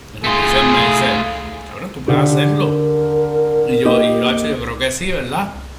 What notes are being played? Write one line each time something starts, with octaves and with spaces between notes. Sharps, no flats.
A3 F4 G#4
D3 G4
A#4
A#3 G4 D#5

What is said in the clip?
Represent me dice, cabrón, tú puedes hacerlo. Y yo, y yo, "Hacho, yo creo que sí, ¿verdad?